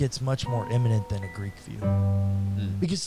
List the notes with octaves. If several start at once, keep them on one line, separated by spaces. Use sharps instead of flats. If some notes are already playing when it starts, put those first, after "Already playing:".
B3 A#5
B6
G2 G3